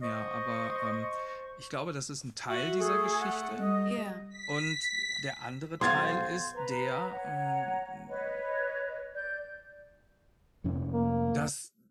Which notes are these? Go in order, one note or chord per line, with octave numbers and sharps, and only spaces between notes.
C5 D#5 C#6
F#4 E5
A3 G#4
F#5
G3 D#5
B6
B1 C5 F5 C6 G#6 A6
B4 A#5
C#5 F#5 A#5
B4 C#5 D#5
D5 G6
F2 C3 C#4
A#3